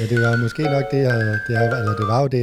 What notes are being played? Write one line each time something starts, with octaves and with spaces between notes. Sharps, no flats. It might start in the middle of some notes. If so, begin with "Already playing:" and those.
Already playing: A#4
F#6
F6
F#6
A4 C#5 F#5
G6
G#6
G6
A#4 D5 F5 G6
F6
D#6
D6